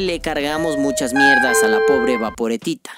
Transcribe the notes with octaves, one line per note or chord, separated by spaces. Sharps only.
D#5
G5 G#5
A4 C6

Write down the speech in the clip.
le cargamos muchas mierdas a la pobre vaporetita.